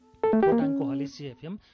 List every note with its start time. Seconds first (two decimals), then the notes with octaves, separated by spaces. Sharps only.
0.24 A4
0.33 A3
0.43 G4
0.52 A#3
0.62 C#4